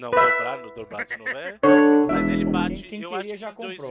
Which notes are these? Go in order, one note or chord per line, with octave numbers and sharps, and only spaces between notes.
B4 E5
D3 C#5
E1 E5